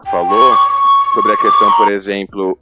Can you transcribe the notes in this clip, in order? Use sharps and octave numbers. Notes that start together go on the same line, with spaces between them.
G5
C#6
D6
C#6
D6
C#6
A#5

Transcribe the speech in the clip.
falou, sobre a questão, por exemplo,